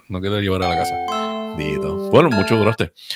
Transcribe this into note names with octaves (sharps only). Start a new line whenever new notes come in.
F2 F#5 G5
A3 C6 E6
G3
A3 A5 F6 G#6